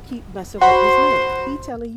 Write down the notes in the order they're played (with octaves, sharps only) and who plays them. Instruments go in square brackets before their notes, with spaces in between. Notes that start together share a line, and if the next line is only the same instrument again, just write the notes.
[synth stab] F#4 B5 [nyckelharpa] C5 [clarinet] C6